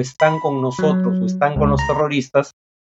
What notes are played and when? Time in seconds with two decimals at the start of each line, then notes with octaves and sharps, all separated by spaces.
0.20 B5
0.79 F#3
1.56 C#2
1.79 A#5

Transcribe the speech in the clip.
están con nosotros o están con los terroristas,